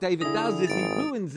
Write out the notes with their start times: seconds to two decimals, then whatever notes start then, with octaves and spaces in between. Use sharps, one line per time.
0.21 D3 E4 G#4 D#6 A#6
0.67 G#1 A6 D7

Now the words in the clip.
David does is he ruins